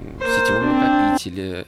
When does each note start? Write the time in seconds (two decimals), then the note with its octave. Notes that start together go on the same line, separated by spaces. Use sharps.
0.19 A#3 C5
0.62 C4 D4